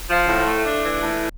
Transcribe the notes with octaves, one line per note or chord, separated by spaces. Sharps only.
F3
A2
A3
D4
E3
A2